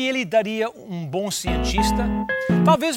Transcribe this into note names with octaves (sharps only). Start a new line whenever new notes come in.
A#1 A3 B3 F#4
G#3 B3 A5
C5 G#6
D3 F3 A#3 G#4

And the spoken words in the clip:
ele daria um bom cientista? Talvez